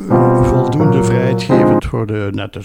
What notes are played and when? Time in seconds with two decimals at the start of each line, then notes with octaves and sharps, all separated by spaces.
0.10 B2 G3 C4 F4
0.79 A#2 F#3 A#3
1.50 D3 F3 G#3 C4 D#4